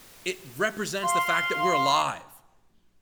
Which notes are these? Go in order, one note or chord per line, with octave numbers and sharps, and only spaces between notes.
F5 C6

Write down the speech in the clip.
it represents the fact that we're alive.